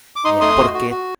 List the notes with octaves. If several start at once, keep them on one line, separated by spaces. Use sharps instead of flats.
D6
D#4 C6 D#6
A3 C6 D#6
F#4
F#4
F#4